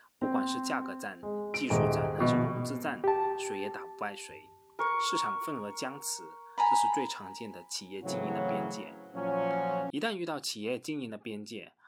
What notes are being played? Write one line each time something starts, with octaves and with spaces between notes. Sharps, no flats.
C4
G#3
D7
D#1 G#2 D#5
A#1 B2
G4 A5
A#4 C#6
G#5 A#5 B5
A2 C#3 E3 F#3 C4 F#4
A#2 F3 F#3 C#4